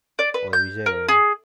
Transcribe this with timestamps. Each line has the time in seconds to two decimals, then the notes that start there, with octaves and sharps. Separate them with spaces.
0.19 D5
0.34 B4
0.53 G6
0.86 A#4
1.08 G#4